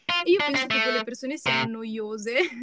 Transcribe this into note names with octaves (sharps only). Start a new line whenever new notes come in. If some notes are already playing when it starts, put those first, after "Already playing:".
F4
D4
C4
A3
C3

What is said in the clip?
E io penso che quelle persone siano noiose,